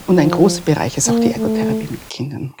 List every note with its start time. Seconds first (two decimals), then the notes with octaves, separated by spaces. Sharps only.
0.14 F3
1.07 A#3
1.37 A3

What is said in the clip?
Und ein großer Bereich ist auch die Ergotherapie mit Kindern.